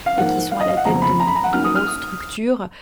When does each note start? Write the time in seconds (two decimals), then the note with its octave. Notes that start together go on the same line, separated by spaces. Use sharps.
0.06 F5
0.17 G#2 F3 A#3 F#5
0.51 F5
0.60 D#5
0.68 F5
0.77 F#5
0.85 F1 D#2 C#3 F3 B3 A#5
1.02 B5
1.20 A#5
1.27 B5
1.35 A#5
1.44 F#5
1.53 D#2 D#3 F#3 C#4 F6
1.65 D#6
1.76 F6
1.87 D#6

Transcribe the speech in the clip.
et qui sont à la tête de, grosses structures